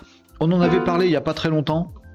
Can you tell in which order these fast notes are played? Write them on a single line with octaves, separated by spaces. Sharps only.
B3 A4 F4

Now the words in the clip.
On en avait parlé il n'y a pas très longtemps